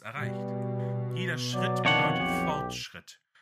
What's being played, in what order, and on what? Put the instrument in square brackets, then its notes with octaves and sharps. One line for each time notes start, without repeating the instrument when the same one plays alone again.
[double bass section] B2 [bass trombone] G3
[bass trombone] F#3 [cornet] D5
[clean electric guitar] F2 C#5 F#5 [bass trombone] D#3 [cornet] D4
[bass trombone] B1 [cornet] G4